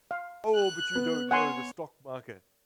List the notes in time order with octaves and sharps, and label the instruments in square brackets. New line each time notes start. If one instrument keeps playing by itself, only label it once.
[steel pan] F5
[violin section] F#6
[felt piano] B3
[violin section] C#5 [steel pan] F#5 G#5 C6